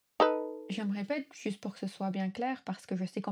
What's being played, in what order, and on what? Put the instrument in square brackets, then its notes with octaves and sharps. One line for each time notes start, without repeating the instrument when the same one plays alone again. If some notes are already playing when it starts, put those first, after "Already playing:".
[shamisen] D#4 A4 B4